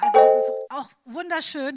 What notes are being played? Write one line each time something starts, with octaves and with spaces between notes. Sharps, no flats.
G#5
A4 C5 D#5 G5